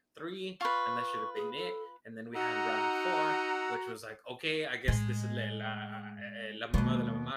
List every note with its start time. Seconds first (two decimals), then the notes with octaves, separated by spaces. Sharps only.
0.61 F4 B4 C#6
1.35 G#4
1.57 A4
2.35 D#4 F#4 F#5 A#5 E6
4.88 A2 G#3
6.74 D#2 B2 G#3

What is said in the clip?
three, and that should have been it. And then we had round four, which was like, okay, I guess this is la la, eh, la mamá de la mamá